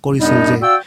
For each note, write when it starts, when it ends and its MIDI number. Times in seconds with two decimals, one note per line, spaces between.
0.19 0.55 42
0.19 0.55 48
0.19 0.55 55
0.19 0.55 59
0.19 0.55 62
0.19 0.55 63
0.61 0.75 66
0.61 0.75 74
0.61 0.75 77
0.61 0.75 79
0.61 0.75 88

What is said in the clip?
কৰিছিল যে